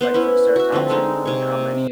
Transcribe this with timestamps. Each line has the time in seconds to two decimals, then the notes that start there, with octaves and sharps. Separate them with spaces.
0.01 B3 C5 F#5
0.14 B3 C#4 E4
0.56 F#4 E5
0.72 D3 F3 A3 C4
0.90 D3 G#3 D#4
1.25 C3 C#5